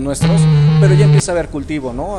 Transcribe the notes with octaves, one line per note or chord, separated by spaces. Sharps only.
E3
D#3
D3
D#3
D3